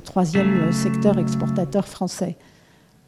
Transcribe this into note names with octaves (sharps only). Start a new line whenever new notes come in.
C#3 F#3 A3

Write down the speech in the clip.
troisième secteur exportateur français.